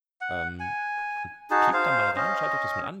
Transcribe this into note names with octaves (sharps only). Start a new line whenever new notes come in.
F#5
G#5
D#4 F#4 G#4 A5
C5 F5
C#4 D#5